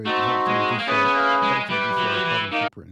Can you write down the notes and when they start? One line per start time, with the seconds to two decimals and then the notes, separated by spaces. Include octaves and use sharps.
0.05 A3 C4 D#4 F#4
0.47 G#3
0.78 A#3
0.87 B3 C#4 E4 G#4 B4
1.05 B3
1.14 A#3
1.42 G#3
1.69 G3 E4 G4 B4
1.97 F#3
2.05 F3
2.13 F#3
2.24 E3
2.51 D#3 A#3 D#4